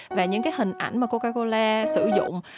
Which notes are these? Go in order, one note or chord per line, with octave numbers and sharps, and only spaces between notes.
F#4 F#5
D#4 D#5
D#5
F#4 F#5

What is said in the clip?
Và những cái hình ảnh mà Coca-Cola sử dụng